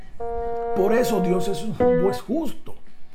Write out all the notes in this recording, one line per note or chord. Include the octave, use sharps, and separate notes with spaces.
A#3
B3